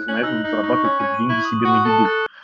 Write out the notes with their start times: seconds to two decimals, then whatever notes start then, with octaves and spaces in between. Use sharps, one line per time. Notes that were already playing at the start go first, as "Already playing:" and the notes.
Already playing: F#6
0.08 C#4 F#7
0.23 D#4 E6
0.38 F#7
0.44 D#4
0.53 C#6
0.63 D#4
0.69 C#6
0.84 C#4 E6
1.00 C#4 D#7
1.14 D#7
1.29 E4 F#7
1.45 D#6
1.60 D#6
1.65 F#4
1.75 F#6
1.85 A4 A5
2.05 A4 F#6